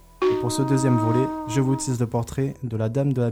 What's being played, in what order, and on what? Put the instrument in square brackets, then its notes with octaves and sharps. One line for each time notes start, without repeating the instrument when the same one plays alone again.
[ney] D#4 [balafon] F#4